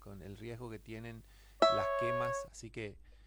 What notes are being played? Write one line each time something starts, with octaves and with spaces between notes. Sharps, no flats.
C#5 E5